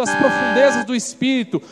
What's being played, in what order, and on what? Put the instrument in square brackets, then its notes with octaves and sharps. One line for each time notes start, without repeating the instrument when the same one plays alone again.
[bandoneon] G3 D4 G#5 G6